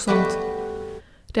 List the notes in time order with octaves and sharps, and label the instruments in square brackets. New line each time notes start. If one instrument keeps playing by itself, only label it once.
[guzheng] G3 A3 B3 F#4 G4 B4